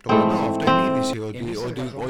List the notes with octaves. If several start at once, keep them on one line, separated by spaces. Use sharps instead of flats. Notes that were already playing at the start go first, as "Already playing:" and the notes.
G#2 E3 A3 C4
C4